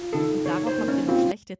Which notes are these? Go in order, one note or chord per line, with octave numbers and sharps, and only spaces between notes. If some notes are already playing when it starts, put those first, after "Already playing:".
Already playing: F4
D#3 A4
D#3 C#5
C5
A#3
C#4
C4 F4